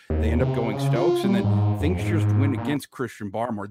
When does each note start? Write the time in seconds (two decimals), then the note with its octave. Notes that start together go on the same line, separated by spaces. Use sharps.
0.10 D#2
0.41 C3
0.73 C#3
0.95 F4
1.24 G3
1.44 G#2
1.80 F2
1.99 G#2
2.58 A#2